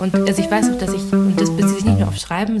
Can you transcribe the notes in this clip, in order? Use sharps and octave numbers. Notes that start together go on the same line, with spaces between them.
G3
E4
B3
G3
G3
E3
G3
G2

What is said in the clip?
Und also ich weiß auch, dass ich, und das bezieht sich nicht nur auf Schreiben,